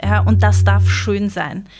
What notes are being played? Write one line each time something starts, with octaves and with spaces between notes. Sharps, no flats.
F#2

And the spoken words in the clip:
Ja? Und das darf schön sein.